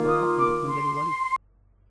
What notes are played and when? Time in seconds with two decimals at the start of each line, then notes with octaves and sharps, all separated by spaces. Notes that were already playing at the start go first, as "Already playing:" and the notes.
Already playing: D#3 A#3 F4
0.08 D#6
0.38 D6
0.68 C6